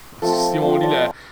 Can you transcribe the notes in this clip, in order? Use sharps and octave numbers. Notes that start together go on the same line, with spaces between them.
F3 A3 C4 A4
F3 A3 C4 C5
D5